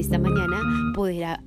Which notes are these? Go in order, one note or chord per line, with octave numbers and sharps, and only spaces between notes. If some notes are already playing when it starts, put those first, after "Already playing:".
Already playing: C#2
C#3 F3 G#3
D#6
D#2 F6
D#6
D#3 A#3 D#6
D#6